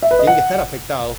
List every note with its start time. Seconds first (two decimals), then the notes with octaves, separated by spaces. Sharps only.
0.02 E5
0.11 B4
0.19 D#5
0.27 F#5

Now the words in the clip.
tienen que estar afectados